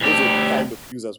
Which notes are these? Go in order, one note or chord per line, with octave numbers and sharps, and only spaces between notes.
D2 G4